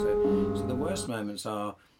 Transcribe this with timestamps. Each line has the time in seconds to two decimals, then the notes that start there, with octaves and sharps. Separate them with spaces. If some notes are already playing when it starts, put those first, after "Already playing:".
Already playing: G#3
0.24 G2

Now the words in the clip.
So, so the worst moments are